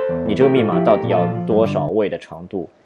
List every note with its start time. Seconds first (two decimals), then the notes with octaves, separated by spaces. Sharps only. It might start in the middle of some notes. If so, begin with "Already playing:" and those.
Already playing: A4 C5
0.09 E2
0.26 E3
0.41 A3 G4 A#4
0.56 A2 F4 A4
0.72 F3 E4 G4
0.87 A3 G4 A#4
1.02 A#2
1.10 F4 A4
1.18 F3
1.35 F3
1.50 G2
1.65 D3